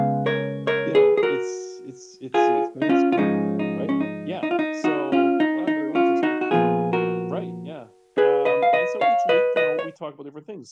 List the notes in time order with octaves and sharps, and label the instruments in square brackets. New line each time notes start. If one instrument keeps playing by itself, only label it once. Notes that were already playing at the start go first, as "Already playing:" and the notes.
Already playing: [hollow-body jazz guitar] C#3 G#3 B3 F5
A#4 C#5
A#4 C#5
G#4 B4
G#4
F#4 A#4
F4 G#4
D#4
C#4 F4
F4
G#2 F3 G#3 C#4 D#4
D#4
C#4
D#4
D#4
F4
D#4
D#4 F#4
C#4 F4
D#4
D#4
C#4 F4
D#4 F#4
F#4
A#2 F3 B3 F4 G#4
F#4 A#4
G#4 B4
B4 D#5
F5
B4 D#5
C#5 F5
B4 D#5
B4 D#5
C#5